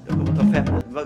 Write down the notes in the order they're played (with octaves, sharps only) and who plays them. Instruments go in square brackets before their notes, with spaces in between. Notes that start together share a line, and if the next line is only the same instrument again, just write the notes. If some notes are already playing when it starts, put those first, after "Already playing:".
[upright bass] F#1 D#3
F#2 D#3
F3 G#3
G#1
F1